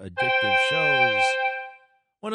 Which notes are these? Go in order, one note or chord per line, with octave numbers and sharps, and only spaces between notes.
C5 G5